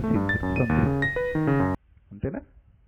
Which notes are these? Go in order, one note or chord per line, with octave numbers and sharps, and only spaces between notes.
A3
G2
A6
F#2
D#7
D#2
C#3
A#6
B4
D#3
C#3
F#2